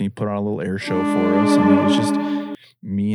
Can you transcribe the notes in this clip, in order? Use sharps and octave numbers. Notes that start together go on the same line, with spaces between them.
G#3 D4